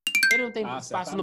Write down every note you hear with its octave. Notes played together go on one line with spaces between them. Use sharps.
F7
D7
G6
C7